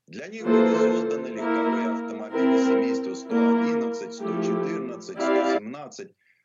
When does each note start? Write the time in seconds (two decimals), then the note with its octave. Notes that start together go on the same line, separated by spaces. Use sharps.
0.44 E3 A#3 F4 A4 C5
1.38 A#3 E4 A#4
2.33 C4 E4 A#4
3.28 A#3 E4 A#4
4.22 F3 A3 E4 G4
5.17 C4 E4 G4 D5 F5